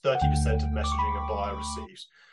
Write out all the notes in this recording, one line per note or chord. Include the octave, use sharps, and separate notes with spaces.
F#5
D2 D3 A3 G5
D6
C#6
B5